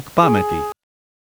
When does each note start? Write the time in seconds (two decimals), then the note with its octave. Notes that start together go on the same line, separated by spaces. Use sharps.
0.23 G#4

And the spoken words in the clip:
k pameti.